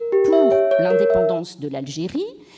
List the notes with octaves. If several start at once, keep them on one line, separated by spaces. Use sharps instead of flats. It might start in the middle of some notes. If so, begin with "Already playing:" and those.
Already playing: A#4
G4
E5
C#5
C#5
A#4
E5